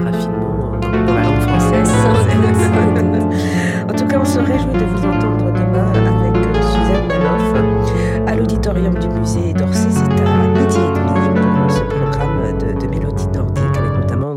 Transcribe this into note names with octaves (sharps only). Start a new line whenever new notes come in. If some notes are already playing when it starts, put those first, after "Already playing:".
Already playing: B1 F3 G#4
A3
A2
B1
F3
F4
A3 F#4
F4
A2 D4
F4
B1
F#4
F3 G#4
A3 A4
C#5
A2 B4
F#2 A4
G#4
A3
F#4
F#2 F4
F3 D4
F#2
A3
F#2
F3
F#2
A3 D4
C#4
F#2
D4
F3
C#4
A1 D4
F#3 F4
A1 F4
D4
A2 F4
A1
F#3
A1 F#4
A2 A4
A1
F#3 F4
A1 G#4
A2 G#4
B1 D5
C#5
F3
A4
B4
A3
A4
A2 G#4
B1
F3
A3
A2
B1
F3
A3
A2
F#2
F#3
A3
C#3 F#4
G#4
F#2
A4
F#3
A3 F#4
C#3 F4
F#2 D4
F#3 C#5
A3 B4
C#3 A4
C#5
G#1 B4
A4
C#3
A4
G#1 B4
F#2
G#1
C#3
G#1
F#2
G#1
C#3 C#5
G#1 D5
F#2